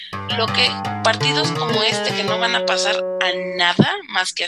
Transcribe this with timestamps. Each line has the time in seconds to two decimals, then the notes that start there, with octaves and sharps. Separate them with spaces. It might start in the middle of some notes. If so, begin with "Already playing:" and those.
0.13 G2
0.30 G#2
0.48 G2
0.66 G2
0.85 G#2
1.21 D3
1.44 E3
1.55 D#3
1.69 A#3
1.73 A3
1.92 G#3
2.10 G3
2.28 F#3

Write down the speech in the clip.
lo que partidos como este que no van a pasar a nada más que a